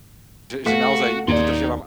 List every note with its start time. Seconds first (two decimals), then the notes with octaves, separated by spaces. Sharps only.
0.66 A3 F#4 F5 B6
1.28 D#2 D#4 D5 C6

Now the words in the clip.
že, že naozaj nedodržiavam